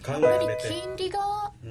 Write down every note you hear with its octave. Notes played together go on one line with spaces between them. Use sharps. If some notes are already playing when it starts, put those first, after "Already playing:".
B4 D#5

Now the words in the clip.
買うのやめて。金利が